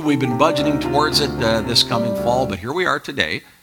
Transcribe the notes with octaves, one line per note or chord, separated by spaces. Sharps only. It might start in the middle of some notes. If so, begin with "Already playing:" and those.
D#3 A4
G4
C3
D4
D2
D#4
C3 F4
D2
C3
C3
G3
D2